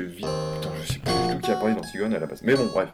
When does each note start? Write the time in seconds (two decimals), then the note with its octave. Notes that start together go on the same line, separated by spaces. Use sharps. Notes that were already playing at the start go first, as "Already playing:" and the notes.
0.23 D#2 C4
1.07 A#1 A#2 F#4 F#5 C#6
1.44 F#4
1.83 G#5
2.55 C#5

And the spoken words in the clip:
eu... Vi- Putain, je sais plus du tout qui a parlé d'Antigone à la base. Mais bon, bref.